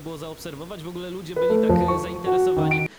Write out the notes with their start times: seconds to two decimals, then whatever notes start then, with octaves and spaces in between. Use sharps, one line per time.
1.36 B4
1.50 A3
1.69 F3
1.88 C#6
2.26 F#4
2.57 D#3
2.71 D7